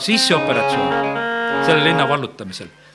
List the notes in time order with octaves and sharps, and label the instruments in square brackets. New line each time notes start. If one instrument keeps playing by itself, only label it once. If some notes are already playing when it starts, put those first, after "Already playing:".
[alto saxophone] C4
[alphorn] C#3 [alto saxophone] D#4
[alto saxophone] C#4
C4
A#3
G#3
A#3
[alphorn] C#3
C#3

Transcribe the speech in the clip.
siis see operatsioon selle linna vallutamisel